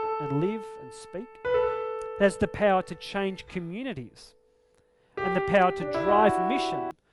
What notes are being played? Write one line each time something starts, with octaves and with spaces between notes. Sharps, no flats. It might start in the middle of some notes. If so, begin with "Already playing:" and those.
Already playing: A4
B4
A4
G4
D4
E4
F#4